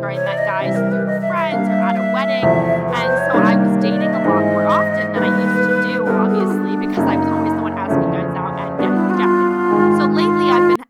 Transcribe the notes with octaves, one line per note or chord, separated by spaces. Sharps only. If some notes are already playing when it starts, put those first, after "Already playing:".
Already playing: C3 E3 A3 C4 E4
C#5
D5
D#5
C3 E3 G3 E5
A#4
B4
D#5
E5
E5
G3 A#3 D4 F5
E5
F5
E5
E2 C3 F3 A3
B4
C5
C#5
C3 D#3 G3 A#3 D4
C#5
D5
D#5
E5
G#2 E3 G#3 C4 D#5
D#3 G3 A#3 B4
G3 B3 E4 A4 A#4
G#4
F#4
D4
F#2 C#3 F#3 A#3 D4 D#4
E2 C#3 F3 A3
G3 B3 D4 F#4
E4
F#4
F4
G#2 D#3 G#3
F4